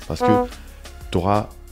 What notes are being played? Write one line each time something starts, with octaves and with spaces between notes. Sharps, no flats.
B3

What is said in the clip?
Parce que tu auras